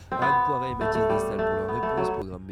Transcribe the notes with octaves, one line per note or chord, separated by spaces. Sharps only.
C4
B3
A3
A3
G3
A3
B3
A3
F#3